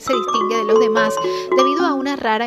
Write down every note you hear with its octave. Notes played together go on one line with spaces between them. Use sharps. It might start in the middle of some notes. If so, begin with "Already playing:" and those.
E6
F#4 D#6
D6
C#6
F#4
C#6
A4
C6
C#5 C6
C6
F#4
F#4
D6
C#4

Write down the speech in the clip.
se distingue de los demás debido a una rara